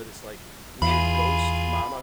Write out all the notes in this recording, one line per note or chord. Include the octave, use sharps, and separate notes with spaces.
E2 F4 G#4 B5